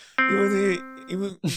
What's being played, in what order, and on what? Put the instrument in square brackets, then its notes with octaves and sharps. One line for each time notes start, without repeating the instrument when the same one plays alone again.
[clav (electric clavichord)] C4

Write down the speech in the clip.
і вони. І ми